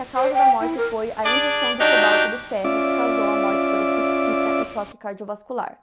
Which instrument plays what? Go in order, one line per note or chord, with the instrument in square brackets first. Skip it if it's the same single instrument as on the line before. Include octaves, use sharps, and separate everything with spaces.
[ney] C5
G5
E4
A#4
[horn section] D4 G#4 D5
F#3 D4 D#4 F#4 G4
[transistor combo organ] C#4 F4 D5 E5 D6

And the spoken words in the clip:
a causa da morte foi a injeção de cobalto de ferro que causou a morte por asfixia e choque cardiovascular.